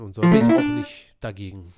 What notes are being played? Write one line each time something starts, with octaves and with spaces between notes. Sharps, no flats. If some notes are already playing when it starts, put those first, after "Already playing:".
F3
A3
A#2
E4
D4